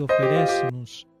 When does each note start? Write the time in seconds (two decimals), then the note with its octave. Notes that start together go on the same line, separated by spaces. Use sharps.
0.09 C5 D#5
0.23 G4
0.36 F4
0.49 G4